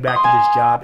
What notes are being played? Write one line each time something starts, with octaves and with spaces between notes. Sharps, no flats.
D#6
C6
G#5